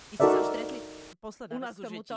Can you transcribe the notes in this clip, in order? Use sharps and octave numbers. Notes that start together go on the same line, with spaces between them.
D#4 F#4 A4 A#4 D5 E5